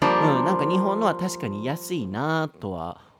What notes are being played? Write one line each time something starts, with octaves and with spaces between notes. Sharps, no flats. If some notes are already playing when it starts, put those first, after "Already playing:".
F3 G3 A#3 D4 A#4 C5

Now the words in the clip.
うん、なんか日本のは確かに安いなとは